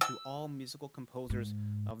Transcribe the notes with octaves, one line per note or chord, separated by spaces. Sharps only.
E6
G#2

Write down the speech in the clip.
to all musical composers of